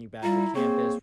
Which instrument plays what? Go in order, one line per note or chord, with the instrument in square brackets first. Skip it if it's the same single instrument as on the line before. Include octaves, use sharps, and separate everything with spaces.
[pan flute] G3 [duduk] E4 [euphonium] F4 [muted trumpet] A#5
[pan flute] A#3 [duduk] C4 [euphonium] G#4 [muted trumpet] C#5